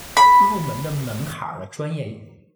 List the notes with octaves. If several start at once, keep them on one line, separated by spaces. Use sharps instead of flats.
B5